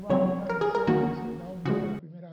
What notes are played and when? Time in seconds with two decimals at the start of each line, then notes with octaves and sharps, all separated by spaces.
0.10 C#3 F#3 C4 C#5
0.50 A#4
0.61 G#4
0.75 A#4
0.87 D#3 A#3 C#4 F#4
1.65 C#3 F3 G#3 F#4